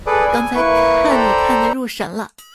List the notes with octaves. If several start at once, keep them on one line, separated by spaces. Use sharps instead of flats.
G#4 A4 B4 D5
G#5
A#3 E4 B4 C#6
A4 C5 D5 G5 A#5 B5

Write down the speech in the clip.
刚才看你看的入神了。”